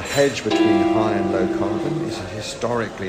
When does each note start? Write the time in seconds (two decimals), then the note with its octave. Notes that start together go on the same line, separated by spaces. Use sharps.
0.50 G3 E4 F4 G4 E5 F5